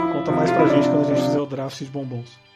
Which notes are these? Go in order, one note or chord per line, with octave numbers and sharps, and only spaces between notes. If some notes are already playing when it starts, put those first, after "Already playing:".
Already playing: F3 E4
C3 F3
F4
E4
C3 F3 D4
C3 F3 D4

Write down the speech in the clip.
Conta mais pra gente quando a gente fizer o draft de bombons.